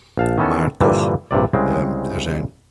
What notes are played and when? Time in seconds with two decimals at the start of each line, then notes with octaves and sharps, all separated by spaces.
0.17 A#1 F5 A5
0.38 D#3 E3 B3 C#4 A4
0.81 G2 A#2 D3 E3 F3
1.31 A#1 G2 C3 D5
1.53 C2 C#3 G#3 C4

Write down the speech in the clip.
Maar toch, eh, er zijn